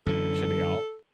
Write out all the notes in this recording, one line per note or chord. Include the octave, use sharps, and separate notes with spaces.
F#2 D3 E3 A4